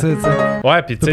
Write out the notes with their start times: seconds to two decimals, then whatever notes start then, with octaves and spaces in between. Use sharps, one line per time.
0.10 G#3
0.24 C#3 D#5
0.32 C#5
0.39 G#3 D#5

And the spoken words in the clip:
ça, tu sais. Ouais, puis Tu tu peux sais.